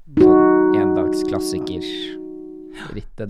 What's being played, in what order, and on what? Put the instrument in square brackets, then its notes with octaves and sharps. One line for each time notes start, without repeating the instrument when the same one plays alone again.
[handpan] D#4 F#4